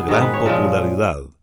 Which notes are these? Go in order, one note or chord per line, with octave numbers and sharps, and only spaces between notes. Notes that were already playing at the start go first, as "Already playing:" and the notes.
Already playing: B2 B3 C#4 G#4
G#2 D#3 G#3 F#4
B4
C#5
A#2 F3 G#3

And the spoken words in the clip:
gran popularidad.